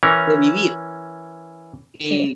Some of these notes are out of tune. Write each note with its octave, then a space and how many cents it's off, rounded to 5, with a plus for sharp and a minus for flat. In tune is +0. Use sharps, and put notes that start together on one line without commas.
E3 +0 C#4 +0 A#4 +0